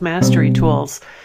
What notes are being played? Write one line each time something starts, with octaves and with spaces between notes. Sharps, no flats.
B2 G3 C4